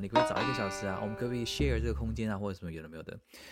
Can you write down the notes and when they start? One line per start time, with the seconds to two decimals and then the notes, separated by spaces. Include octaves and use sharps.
0.15 D#4 F#5
0.36 G3 D4
1.60 C#2